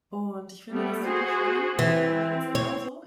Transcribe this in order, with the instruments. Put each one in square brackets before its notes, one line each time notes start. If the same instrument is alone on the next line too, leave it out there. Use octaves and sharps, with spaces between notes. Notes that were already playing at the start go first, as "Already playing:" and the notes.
[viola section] G3 A3 B3
F#4 G#4 C5
[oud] E3 [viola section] C4
[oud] C#5